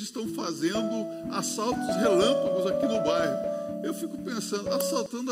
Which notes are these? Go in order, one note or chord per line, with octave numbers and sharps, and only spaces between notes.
E3 A3 E4
E3 A3 E4 E5
E3 G#3 B3 D4
E3 G#3 B3 D4 F#5
E5
D5
E3 G#3 B3 D4 C#5
C#5
E3 G#3 B3 D4 D5
E5
E5
D5
F#3 A3 D4 E5
D5
F#3 A3 D4
F#3 A3 D4
F#3 A3 D4 C#5